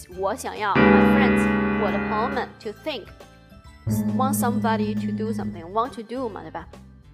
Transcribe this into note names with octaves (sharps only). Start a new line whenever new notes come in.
D#2 C#3 G3 G#3 B4 D7
A2 G#3 A3